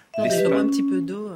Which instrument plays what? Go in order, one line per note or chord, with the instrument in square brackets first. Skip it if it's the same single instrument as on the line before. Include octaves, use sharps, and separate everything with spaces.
[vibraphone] E5
D#5
G4
B4
C#4